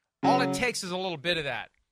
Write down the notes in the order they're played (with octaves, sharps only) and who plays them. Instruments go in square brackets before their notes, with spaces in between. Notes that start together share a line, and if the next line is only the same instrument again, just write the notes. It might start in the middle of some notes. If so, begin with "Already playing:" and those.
[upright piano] C#3 F#3